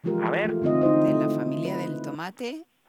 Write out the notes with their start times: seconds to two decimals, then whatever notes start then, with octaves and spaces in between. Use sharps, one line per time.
0.04 E3 F3 G#3 F4 G4 A#4
0.44 A3 F4
0.62 D3 D#3 C4 F4 D#5
0.81 D#4 E4 C5 D#5
1.08 A3
1.65 B4